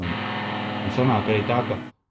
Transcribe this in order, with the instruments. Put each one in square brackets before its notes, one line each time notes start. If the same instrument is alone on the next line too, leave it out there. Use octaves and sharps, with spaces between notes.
[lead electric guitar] G#2 B2